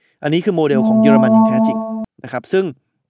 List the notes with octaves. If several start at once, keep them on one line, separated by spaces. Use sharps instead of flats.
A3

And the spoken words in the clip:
อันนี้คือโมเดลของเยอรมันอย่างแท้จริงนะครับ ซึ่ง